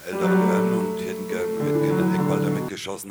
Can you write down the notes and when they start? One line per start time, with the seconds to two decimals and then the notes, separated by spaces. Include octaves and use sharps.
0.12 G3
0.21 F#3
0.27 G3
0.41 A3
1.30 A3
1.60 D3
1.74 E3
1.89 F#3
1.99 E3
2.04 F#3
2.18 D3
2.49 B2